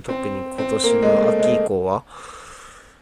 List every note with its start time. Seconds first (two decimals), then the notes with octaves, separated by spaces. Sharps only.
0.09 C4
0.58 C4
0.84 A#3
1.02 G#3
1.21 A3
1.39 G#3